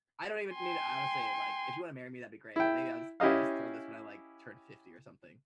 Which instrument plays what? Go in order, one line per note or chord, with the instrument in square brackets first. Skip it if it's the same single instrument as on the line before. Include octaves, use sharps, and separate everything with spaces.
[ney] G5 [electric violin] G#5 C6
[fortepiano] E4 G5
C#4 E4 G4 D#5 F5